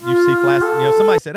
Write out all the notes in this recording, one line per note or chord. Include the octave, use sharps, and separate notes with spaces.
F4
F4
A4